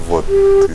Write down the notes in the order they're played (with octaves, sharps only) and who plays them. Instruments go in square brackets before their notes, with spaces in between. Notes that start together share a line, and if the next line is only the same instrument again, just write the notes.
[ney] G4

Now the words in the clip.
вот,